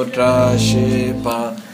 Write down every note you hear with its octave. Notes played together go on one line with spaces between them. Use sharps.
A1 A2 E3 A3 C4